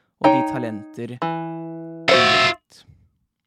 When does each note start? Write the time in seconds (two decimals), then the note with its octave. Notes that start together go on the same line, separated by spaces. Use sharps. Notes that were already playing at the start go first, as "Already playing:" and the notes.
0.24 D#4 C#5 G5
1.22 E3
2.09 F4 F#4 C5 E5 F#5